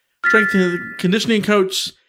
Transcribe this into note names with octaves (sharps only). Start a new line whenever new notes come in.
F6 A6 B6